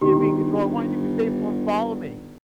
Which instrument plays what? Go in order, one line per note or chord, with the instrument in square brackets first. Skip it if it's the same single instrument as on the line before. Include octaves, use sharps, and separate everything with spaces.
[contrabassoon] G1 [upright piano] D#3 [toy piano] G4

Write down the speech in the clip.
you to be in control. I want you to be faithful and follow me.